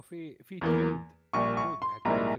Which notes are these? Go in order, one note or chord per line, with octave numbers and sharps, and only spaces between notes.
E2 E3 A#3
A#1 A#2 G3 C#6
C#6
C6
A#1 G#2 G3 A#3 E4 A#5